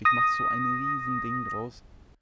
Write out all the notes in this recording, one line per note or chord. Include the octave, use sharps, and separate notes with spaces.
D#6 A#6